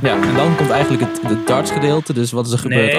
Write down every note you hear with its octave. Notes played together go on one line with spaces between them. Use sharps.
G4
G2 E3 G3 E4
G4
G4
G4
E4
E4
E4
G2 E3 G#3 G4
G#4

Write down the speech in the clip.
Ja, en dan komt eigenlijk het, het darts gedeelte, dus wat is er gebeurd nee,